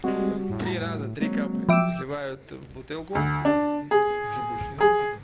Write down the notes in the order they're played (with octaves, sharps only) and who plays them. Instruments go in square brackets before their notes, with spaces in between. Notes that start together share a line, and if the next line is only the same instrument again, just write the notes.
[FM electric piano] G3 F#4 [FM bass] G#3 [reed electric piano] C4
[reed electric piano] F2 [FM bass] A2
[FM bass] F#3 [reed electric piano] G#3 A#3 C4
[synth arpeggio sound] F3 E5 D7 [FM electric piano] G5 D6 E6
[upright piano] D2
D4
G#4
G#4